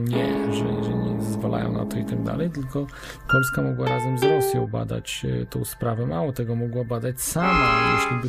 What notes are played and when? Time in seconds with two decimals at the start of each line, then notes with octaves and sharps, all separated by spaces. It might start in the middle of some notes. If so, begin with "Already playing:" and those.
0.13 A2 C#3 G#3 A3 C#4
3.29 F6
3.86 A4
4.22 G4
7.42 G3 C#4 G#4 C6 E6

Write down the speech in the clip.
nie, że, że nie zezwalają na to i tak dalej, tylko Polska mogła razem z Rosją badać e, tą sprawę. Mało tego, mogła badać sama, jeśli by